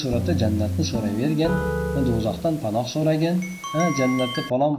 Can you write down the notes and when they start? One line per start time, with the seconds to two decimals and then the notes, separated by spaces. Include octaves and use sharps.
0.13 F#2 C4
0.95 A3
1.45 D2 F3 G#4 A4 B4
3.42 C#7
3.64 C#6
3.80 C7
3.98 C7
4.19 G7
4.35 G#6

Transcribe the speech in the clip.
suratda jannatni so'rayvergin do'zaxdan panoh so'ragin jannatni palon